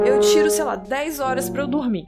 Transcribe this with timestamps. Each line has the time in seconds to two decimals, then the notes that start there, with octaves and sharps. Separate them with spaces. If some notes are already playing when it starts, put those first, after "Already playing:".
Already playing: A#2 F#3 G#3 G#4
1.22 A#2 F#3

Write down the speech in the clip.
Eu tiro, sei lá, 10 horas pra eu dormir.